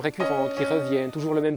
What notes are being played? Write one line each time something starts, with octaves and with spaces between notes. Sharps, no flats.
C#4 D#5
C#4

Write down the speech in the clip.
récurrentes qui reviennent, toujours le même